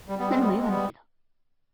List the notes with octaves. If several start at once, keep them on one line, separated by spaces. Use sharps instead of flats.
G3
G3 B3
G#3 C4
G3 B3
G#3
G3 B3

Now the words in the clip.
那是没问题的。